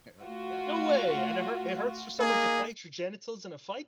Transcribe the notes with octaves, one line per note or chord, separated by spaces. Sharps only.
A3 F4 F#4
A#3 D#4 G#4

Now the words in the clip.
yeah. No way. And it hurt. It hurts for someone to bite your genitals in a fight.